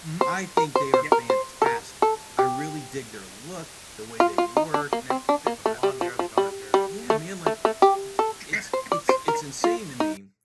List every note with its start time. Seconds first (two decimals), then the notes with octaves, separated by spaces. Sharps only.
0.21 C5
0.57 A#4
0.75 C5
0.94 C5
1.12 A#4
1.30 C5
1.62 A4
1.66 A#4
2.02 A4
2.39 G4
4.20 F4
4.38 F4
4.57 D#4
4.74 D4
4.93 A#3
5.10 C4
5.29 D4
5.47 A#3
5.66 A3
5.83 G3
6.01 F3
6.19 F3
6.37 G3
6.74 G3
7.10 A3
7.46 A3
7.65 A3
7.82 G4
8.19 A4
8.73 C5
8.92 D5
9.09 C5
9.28 A#4
9.64 F4
10.00 D#4